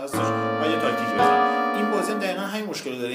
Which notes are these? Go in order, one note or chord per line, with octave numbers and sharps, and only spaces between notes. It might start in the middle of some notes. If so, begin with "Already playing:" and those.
A2 A#3 C4 C#4 D5
B3 D4 G#4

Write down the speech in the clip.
هستش و یه تاکتیکی بزنم. این بازی هم دقیقا همین مشکل رو داره.